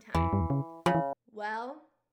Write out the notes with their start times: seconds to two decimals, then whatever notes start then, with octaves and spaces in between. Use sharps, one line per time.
0.15 E2 E3
0.23 F2
0.33 G2
0.41 E2
0.50 C#3
0.86 C#3 F3
0.95 E3